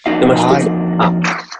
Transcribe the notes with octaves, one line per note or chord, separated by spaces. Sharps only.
F2 A#3 D4 D#4 F#4 F5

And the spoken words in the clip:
で、まあ、一つ、はい、あ、